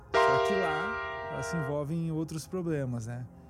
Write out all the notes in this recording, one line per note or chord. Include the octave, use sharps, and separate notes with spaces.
G4 A#4 E5 F5 A#5 C6